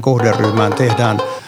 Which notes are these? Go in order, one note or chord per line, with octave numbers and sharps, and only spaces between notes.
B3
C4
C#5
A#3
C#3
G#4
B3
C5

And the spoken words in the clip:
kohderyhmään tehdään